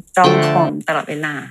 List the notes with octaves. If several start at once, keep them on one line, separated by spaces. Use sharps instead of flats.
D3 F3 A3 G5
A5